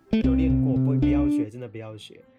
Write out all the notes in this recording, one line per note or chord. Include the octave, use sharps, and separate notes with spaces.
A3
C2 C4
C3
C3
C2 D4